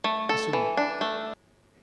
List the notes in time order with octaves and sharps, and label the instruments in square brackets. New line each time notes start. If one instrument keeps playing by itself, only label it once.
[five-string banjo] A3
A4
E3
D4
A3